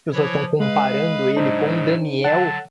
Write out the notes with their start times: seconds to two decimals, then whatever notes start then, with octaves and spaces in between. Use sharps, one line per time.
0.13 E3 F3 E4 C#5
0.60 G#3 B4 D#5 F5 B5
1.36 A2 C#3 F#3 D4 D#4 C5
2.24 D3 F#3 F#5 A5